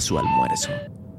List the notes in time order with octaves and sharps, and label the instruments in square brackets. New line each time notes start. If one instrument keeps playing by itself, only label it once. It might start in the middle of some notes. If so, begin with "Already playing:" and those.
[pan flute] B5
A5
D5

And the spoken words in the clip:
su almuerzo.